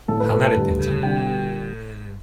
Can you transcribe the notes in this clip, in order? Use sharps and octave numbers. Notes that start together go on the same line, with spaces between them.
A2 A3 A4
B4
A4
A5
D3 G3
D3 G3 G5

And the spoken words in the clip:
離れてんじゃん。うーん。